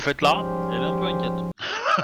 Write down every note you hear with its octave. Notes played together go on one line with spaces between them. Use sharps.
G#2 F3 G3 C#4 G4 C5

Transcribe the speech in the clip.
faites là? Elle est un peu inquiète.